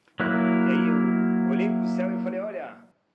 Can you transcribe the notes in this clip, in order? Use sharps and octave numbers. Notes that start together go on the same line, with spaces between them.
F#3 A#3 E4 F#6